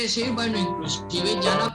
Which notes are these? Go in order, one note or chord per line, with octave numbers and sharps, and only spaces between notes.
G2
G3 F4
G2
G3 C4 F4
C5
D3 A4 D5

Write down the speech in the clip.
decir, bueno, inclusive ya la